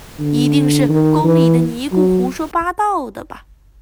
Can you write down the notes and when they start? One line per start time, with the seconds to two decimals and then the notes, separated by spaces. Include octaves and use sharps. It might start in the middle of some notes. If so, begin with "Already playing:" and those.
0.20 D3
0.89 D#3
1.24 E3
1.93 F#3